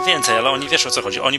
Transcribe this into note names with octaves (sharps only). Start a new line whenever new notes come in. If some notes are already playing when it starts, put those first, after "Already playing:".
Already playing: F#4 C#6
B4
F#4
B4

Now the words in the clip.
więcej, ale oni wiesz o co chodzi. Oni